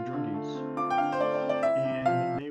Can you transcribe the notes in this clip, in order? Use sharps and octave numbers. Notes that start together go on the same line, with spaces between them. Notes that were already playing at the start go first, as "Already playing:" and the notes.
Already playing: F4
D3
A3
C4
F4 D6
G5
D3 F5
C5
A3 D5
D5
C4
D5
E4 E5
C3
F3 F5